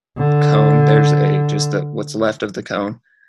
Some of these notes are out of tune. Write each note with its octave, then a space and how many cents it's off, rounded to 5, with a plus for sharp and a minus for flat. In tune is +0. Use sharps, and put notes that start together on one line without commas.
D3 +0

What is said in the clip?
cone, there's a just a, what's left of the cone.